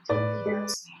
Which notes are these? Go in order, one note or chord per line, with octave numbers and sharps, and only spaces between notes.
A2 B4 D5
G#3